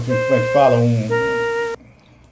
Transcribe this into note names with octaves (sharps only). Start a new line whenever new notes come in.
C5
A#4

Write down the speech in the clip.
Como é que fala? Um,